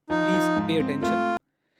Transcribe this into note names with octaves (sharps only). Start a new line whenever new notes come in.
F3 D#4
F3
G#2
C4
A3 F4